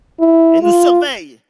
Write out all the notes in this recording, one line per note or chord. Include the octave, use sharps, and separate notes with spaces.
E4
F4